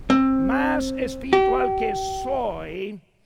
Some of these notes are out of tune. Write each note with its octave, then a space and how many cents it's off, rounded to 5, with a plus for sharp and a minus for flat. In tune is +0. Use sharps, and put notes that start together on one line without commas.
C4 +20
G4 -35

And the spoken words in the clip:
más espiritual que soy,